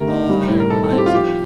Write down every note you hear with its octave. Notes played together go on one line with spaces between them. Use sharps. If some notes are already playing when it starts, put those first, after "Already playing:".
Already playing: D3 A3 G4 A#4
D#4
G3
A2
A#4
D#4 A4
A4
C4
G4
F4
F3 G4